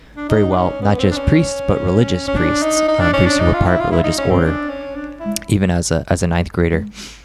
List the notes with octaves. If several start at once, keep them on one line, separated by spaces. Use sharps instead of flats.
D4
D#4
D4
C#4
B3
C4
D4
C#4
C#4
D4
D#4
D#4
D4
C#4
D4
D#4
F4
E4
F4
E4
D#4
C#4
C4
D4
C#4
D4
E4